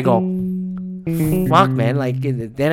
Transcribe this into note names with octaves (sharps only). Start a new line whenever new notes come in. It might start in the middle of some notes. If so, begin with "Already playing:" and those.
F#3
E3
D#3
F#3
C3
C3